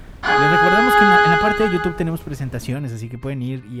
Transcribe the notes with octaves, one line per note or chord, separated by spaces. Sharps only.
G#4 F#6